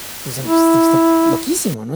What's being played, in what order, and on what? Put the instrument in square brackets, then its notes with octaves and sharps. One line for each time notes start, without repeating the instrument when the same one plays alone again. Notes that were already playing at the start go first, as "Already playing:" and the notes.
[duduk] E4